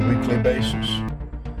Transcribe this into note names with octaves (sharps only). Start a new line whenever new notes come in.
A2 C4
A2
A3
A3
A2
A2
A2